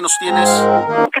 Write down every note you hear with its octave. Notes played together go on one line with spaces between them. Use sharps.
G#5
G#2 F3 G#3 C4 A#5
G#5
F5
A#4
A#4
D#3 A#3 D#4 A#4